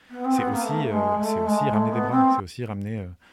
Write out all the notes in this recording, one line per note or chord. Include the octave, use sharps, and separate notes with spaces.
B3
C4
B3
A#3
A3
G#3
A3
G#3
A3
B3
C4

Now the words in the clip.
c'est aussi, euh, aussi ramener des bras, c'est aussi ramener euh,